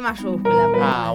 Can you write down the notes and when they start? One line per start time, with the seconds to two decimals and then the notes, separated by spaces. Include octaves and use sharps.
0.18 G3 B3 D#4
0.45 A#2 A#4
0.74 G3 B3 B4